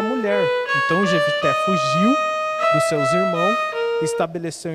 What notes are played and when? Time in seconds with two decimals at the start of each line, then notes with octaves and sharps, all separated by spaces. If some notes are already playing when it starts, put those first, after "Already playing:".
Already playing: A4
0.29 B4
0.67 C#5
1.05 D5
1.43 D#5
2.59 E5
2.97 E5
3.36 D#5
3.74 A#4